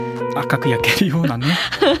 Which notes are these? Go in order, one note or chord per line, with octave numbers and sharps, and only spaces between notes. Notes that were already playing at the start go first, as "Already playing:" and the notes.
Already playing: B2 A#3 A#4
B4
A#4